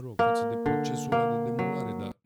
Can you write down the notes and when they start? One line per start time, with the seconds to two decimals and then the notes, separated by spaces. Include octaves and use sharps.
0.19 A#3
0.66 D3
1.12 A#3
1.59 F#3